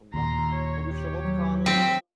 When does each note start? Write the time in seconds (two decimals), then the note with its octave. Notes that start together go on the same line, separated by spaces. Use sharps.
0.14 D#2 A#2 A#5 C6
0.53 C#5
0.90 G4 C#5
1.25 F#3
1.66 C4 B6